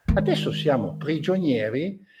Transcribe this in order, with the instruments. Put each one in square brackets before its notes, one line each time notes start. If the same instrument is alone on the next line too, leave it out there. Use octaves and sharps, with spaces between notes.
[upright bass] D#3 G#3